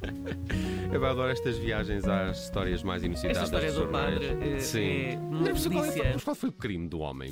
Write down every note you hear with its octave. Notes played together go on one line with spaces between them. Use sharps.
F2 C#4
F#2 D#4
F#4
F#4
A#4
F2 B4
A#4
F#2
D#3
F3
G#3
F#3 C#5
F3
A#3
B3
A#3
B3
D#5
A#3 C#5
D#5
G#3 C#5
C#5
G#3 B4
A#4
F#3 B4
F3 A#4
D#3 F#4
F3 D#4
D#3
F4
F4
C#4
F4
D#3 D#4
F4
C#5
B2 B4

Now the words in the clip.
Eu adoro estas viagens às histórias mais inusitadas Esta história dos do jornais. padre é, Sim. é uma Mas qual, é, mas qual foi o crime do homem?